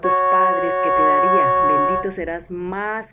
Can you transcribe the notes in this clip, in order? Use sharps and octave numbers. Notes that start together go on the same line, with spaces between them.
F#4 C#5